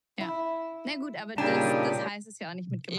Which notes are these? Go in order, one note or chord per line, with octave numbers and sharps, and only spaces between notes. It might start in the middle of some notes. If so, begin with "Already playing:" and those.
E4
A#2 C#3 G3 D4 D#4 G4 G#5 A5